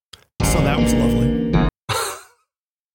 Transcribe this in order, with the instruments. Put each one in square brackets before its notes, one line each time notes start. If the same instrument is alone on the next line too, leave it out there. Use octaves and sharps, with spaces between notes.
[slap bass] D1 C#3 [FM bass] A1
[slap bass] D3 A#3
[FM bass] G1 [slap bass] E3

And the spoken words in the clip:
so that was lovely.